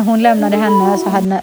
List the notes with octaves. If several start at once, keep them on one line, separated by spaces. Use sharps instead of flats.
D5
D4
A4
B5
F#4
E4
A3